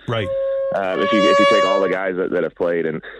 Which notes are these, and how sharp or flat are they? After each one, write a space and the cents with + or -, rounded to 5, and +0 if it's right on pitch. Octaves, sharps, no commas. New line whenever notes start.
C#5 -40
C#5 +30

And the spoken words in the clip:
Right. Uh, if you if you take all the guys that, that have played, and